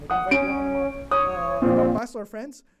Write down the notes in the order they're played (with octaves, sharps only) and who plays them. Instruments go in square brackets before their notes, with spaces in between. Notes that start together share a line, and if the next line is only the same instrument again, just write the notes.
[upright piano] F#5 D#6
[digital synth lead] C#4 [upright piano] D7
[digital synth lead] C#5 [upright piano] D#6
[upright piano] A#1 A#2 [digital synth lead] C4